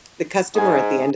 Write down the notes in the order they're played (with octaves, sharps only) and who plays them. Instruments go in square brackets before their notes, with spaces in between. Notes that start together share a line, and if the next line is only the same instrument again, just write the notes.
[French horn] G#2 [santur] G#5 D#6